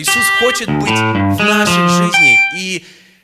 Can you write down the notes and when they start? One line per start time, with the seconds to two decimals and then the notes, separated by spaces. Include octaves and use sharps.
0.08 G4
0.68 D2
0.87 A2
1.15 G2
1.40 G#3
1.67 F3
2.14 G5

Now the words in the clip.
Иисус хочет быть в наших жизнях. И,